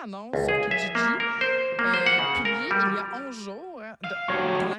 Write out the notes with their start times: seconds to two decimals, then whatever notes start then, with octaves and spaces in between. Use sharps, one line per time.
0.33 C#2
0.48 G#4
0.71 E5
0.95 A#3
1.20 A#4
1.41 C5
1.79 A#3
1.94 C5
2.06 F#5
2.19 C#3
2.45 A#4
2.71 G3
4.04 F5
4.28 F#3 A3 G4 C#5 C#6